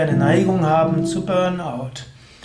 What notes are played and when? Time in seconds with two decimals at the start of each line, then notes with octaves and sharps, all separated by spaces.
0.10 B2 F#3 B3 E4
0.81 C#3 F#3 E4